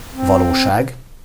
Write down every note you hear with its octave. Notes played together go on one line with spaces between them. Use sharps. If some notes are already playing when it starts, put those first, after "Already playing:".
C4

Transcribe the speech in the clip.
valóság,